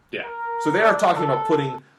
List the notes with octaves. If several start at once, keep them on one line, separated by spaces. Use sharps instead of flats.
A#4
D4
A4